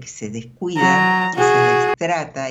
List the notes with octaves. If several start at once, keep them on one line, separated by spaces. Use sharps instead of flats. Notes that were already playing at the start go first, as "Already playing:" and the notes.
F#3 A#5
F#4 G#4